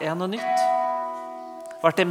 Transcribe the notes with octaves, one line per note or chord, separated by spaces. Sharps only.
B3 E4 F#4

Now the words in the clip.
jeg noe nytt? Ble jeg